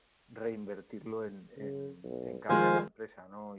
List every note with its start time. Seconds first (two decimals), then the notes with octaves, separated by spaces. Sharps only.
1.57 C#3
2.04 B1
2.49 D#3 F3 G#3 C5 F5 G#5